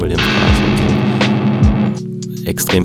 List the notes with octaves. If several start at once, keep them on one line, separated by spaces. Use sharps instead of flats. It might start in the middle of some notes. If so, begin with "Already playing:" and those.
C2 G#2